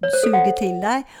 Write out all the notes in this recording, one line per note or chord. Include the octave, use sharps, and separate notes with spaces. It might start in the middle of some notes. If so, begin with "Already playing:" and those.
C#5
C5
A4
F#5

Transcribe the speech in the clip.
suge til deg.